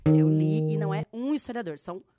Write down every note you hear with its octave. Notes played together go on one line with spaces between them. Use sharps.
D#3